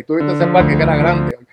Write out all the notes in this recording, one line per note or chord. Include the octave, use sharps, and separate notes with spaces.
D3
F3
D2
D2
F3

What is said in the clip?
Y tú viste ese parque que era grande.